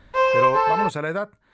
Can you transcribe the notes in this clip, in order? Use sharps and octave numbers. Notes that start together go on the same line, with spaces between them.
C5
A4